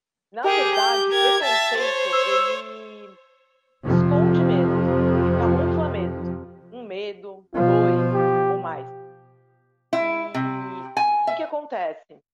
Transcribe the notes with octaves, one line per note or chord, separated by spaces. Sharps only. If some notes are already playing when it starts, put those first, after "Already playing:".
G4 G#4 A#4
G6
A#4 G#6
E5 A5 A6
C5 C#5
E6
F2 C3 F3
B2 F3 F4
G4
E4
C3
G#5
E5